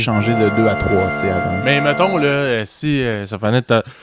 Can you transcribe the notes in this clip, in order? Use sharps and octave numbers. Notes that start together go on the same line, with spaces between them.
D2 F5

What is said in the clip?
changer de 2 à 3, tu sais, avant. Mais mettons, là, euh, si, euh, ça fait t'as